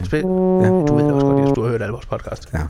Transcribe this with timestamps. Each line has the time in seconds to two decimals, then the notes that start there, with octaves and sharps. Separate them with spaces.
0.20 F#3
0.81 D3
1.12 C#3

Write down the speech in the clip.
Spa- Ja. Du ved det også godt, Jes. Du har hørt alle vores podcast, Ja.